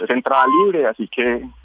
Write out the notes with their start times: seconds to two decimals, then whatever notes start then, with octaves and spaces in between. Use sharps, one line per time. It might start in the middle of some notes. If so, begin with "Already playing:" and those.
0.35 B5
0.44 C6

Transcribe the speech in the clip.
Es entrada libre, así que